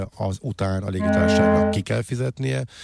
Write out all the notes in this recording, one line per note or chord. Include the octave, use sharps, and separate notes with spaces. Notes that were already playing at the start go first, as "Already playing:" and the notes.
F2 G#3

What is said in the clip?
az után a légitárságnak ki kell fizetnie,